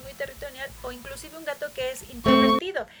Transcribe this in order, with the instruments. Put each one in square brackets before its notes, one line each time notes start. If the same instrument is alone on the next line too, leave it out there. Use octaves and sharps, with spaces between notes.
[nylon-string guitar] A3 C4 [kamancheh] C#6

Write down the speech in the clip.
muy territorial o inclusive un gato que es introvertido.